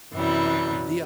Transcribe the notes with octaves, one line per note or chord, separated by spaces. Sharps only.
F#2 C3 E3 F#3 G3